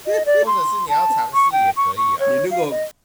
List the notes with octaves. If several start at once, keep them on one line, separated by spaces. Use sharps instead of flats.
D#5
D5
C6
A5
C#6
G5
C#6
C#6
C#5
F5
D#5